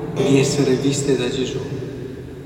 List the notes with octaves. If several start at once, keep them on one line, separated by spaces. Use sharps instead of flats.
E2 G2 A#2 D3 F#3 G3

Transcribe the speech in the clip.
di essere viste da Gesù.